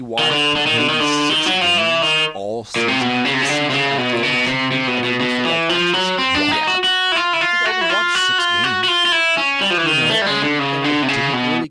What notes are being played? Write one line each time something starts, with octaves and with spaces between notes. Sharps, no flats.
D#3
D3
D3
D#3
D3
D#3
D3
D#3
F#3
F3
E3
D#3
A#2
C3
B2
C#3
C3
C#3
D3
C3
C#3
B2
A#2
B2
C3
C3
B2
B2
B2
E3
F3
F#3
C4
D4
D#4
F#4
F#4
E4
F4
E4
F4
F#4
E4
F4
F#4
F4
F#4
F#4
F4
F4
E4
C#4
G3
F3
E3
D#3
A3
G3
G#3
D3
C#3
D3
C3
C#3
B2